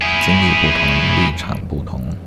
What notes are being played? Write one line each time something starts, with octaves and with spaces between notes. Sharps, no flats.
E4 G#4